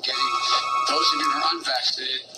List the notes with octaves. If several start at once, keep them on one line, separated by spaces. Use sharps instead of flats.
C#6 D#6 E6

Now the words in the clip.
getting those of you who are unvaccinated